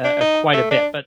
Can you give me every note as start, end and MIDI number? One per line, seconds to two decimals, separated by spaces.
0.04 0.19 62
0.21 0.41 63
0.53 0.69 57
0.71 0.86 62